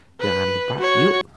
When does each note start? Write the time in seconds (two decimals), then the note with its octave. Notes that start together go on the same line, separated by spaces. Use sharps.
0.20 B4
0.77 F#4 C#5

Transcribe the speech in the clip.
jangan lupa yuk